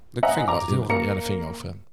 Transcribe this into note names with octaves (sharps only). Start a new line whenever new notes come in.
C5 D#5 E5 F#5 G#5 A#5
A#5 D6
A#3 A#5 C#7